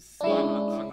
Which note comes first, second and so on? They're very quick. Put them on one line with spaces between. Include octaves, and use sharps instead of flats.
D4 E4 G#3 C#4